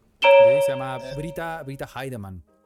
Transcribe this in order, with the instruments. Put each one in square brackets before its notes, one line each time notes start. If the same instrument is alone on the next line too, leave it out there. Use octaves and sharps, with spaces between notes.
[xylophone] C#5 A#5 D7 E7 G7